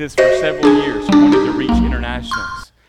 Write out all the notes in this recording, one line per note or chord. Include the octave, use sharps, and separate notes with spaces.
F#4 C5 D#5 E5 A#6
D4 G#4 G#5
G3 D4
D#4 G4
B1 A#3
C6 F6